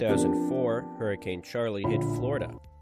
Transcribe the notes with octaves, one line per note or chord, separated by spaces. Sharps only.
F3 B3 C4 D4 G4 A#4
A#1 D3 E4 F4 C#5 B5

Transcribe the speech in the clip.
2004, Hurricane Charley hit Florida.